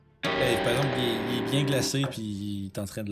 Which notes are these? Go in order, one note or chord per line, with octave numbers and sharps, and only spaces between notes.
F#2 C#4 D#4 G4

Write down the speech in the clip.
mais par exemple, il est, il est bien glacé puis il est en train de